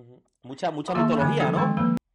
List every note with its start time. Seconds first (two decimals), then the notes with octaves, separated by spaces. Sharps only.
0.95 D#3 A#3 G#4 E5
1.19 D3 E3 F#3 D4
1.40 F3 G3 D4 A4 D5
1.56 D#3 G#3 C4 C#6
1.77 F3 A#3 B4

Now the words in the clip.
Mucha, mucha mitología, ¿no?